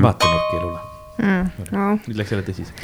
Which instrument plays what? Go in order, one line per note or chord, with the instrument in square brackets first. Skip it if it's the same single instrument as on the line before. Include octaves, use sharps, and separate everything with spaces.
[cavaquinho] D#5 C6 C#6